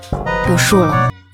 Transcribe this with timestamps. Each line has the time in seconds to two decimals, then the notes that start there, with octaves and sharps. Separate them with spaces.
0.12 F#1
0.26 F3 B4 D#5 A#5
0.45 B2 D3 C4
0.71 A2 D#4 D6
0.92 B2 C#5 D5 F#5